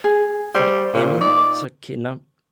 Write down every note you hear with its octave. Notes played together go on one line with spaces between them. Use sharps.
G#4
G3 C5
A#2
D#4 D5